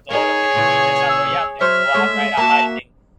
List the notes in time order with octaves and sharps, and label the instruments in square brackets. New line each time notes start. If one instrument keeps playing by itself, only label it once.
[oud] D#4 A#4 [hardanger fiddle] G#4 C#5
[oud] A#2 C#3 E3
[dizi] E6
[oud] F#3 C5 C#5 [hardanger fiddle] E5 [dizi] F6
[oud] G#3 A3 C#5
[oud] A#3 F#4 [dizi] A5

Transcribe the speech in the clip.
todos los tienes que ir desarrollando. Y si tú vas a traer a Harden,